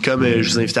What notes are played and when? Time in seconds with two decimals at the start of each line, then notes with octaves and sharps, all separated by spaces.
0.18 G#2 F3 B3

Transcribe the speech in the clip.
comme euh, je vous invitais